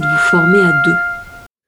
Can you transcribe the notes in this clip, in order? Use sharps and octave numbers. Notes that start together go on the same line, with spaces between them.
F5